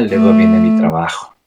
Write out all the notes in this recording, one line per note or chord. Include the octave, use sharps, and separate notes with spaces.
A3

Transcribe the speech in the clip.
luego viene mi trabajo.